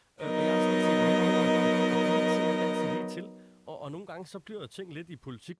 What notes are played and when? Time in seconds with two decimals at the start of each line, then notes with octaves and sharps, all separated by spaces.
0.24 F#3 B3 D#4 A#4 D#5